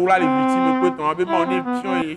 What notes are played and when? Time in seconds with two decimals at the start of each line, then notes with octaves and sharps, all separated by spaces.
0.18 C4
1.28 E4
1.46 C4
1.65 B3
1.83 C4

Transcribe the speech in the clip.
wla le victime ko etɔn abe ma wo ne fiɔn ye